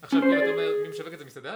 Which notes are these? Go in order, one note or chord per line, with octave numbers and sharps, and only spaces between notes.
C#4
C5
D5
G#4